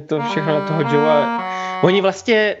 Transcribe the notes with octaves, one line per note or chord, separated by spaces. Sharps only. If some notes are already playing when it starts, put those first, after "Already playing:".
A#3
G3
A#3
F#3